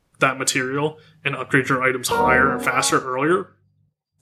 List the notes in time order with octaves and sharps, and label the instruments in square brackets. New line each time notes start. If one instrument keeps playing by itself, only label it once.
[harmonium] D#2 G3 B3 [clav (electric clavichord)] A#4
[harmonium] B3
C#4